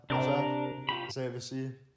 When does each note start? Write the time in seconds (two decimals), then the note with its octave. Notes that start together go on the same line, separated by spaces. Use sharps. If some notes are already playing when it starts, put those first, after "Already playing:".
0.10 C3 D4 A#4
0.89 F4 G4 B5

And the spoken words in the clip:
Og så, altså jeg vil sige,